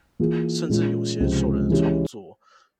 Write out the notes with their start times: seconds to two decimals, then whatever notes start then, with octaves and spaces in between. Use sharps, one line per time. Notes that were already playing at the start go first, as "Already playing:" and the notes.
0.19 E3 A#3 F4 G#4
0.70 A#2 G#3 C#4 F4
1.20 C#2 C3 F3 G#3 C4
1.70 E3 G#3 C#4 G4